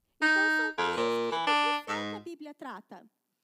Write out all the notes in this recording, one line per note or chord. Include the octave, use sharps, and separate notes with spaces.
D#4
F2
A#2
E3
D4
G#2